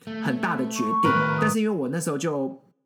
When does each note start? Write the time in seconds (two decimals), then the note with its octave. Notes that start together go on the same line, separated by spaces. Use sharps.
0.07 A3
0.75 C#6
1.04 A2 D#3 A#4 B4
1.37 D#6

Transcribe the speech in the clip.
很大的决定。但是因为我那时候就。